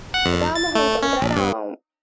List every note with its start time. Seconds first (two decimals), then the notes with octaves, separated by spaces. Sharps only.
0.14 F#5
0.26 F2
0.55 A6
0.75 A3
1.03 C#4
1.22 A#1
1.36 G2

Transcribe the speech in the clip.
Acá vamos a encontrar a